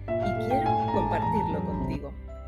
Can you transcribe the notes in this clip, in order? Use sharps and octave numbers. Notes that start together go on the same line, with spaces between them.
A#2 E5
F5
A3
G5
A2 G#5
A#5
G#3 A5
A5
E2 A#5
F#3
C3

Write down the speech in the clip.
y quiero compartirlo contigo.